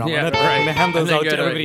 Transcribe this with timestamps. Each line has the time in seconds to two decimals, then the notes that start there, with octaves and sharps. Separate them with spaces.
0.34 A4
0.77 A#4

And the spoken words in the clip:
on Yeah, it. right. I'm gonna hand And those then out go to to- everybody.